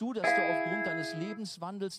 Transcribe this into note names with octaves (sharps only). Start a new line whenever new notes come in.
E4 G#4 E5 F5